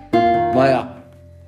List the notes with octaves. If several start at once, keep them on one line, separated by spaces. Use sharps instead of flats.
A#3 F4
D#3
D#3